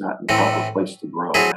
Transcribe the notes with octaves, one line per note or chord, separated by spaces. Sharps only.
A2 E3 A3 C4
F#3 A3 C4 E4 G#4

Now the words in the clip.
not in the proper place to grow. And